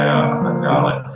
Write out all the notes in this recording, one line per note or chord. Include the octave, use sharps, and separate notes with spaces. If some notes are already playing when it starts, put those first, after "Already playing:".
Already playing: D3 F5
A#3
F3
D3